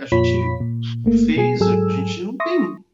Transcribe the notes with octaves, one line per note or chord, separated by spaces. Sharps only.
F2 A#2 F4 C#5 B5 B6
A#2
G1 A3 A#3
B2 G#4 G#5 C7
G#2 F#3 G#4 A4 G#5 E6
E5 C6 C#6 D#6 A#6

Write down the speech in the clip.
a gente fez, a gente não tem.